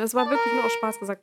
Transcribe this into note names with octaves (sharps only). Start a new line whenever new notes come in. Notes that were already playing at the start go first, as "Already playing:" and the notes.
A5
D5
A#4